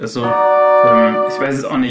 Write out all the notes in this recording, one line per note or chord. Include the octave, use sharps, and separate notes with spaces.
D#4 F#4 D5 A#5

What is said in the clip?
Also, ähm, ich weiß es auch nicht.